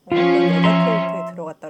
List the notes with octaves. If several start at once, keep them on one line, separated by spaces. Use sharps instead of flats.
F3 C#4 F4
E5 A#5 C6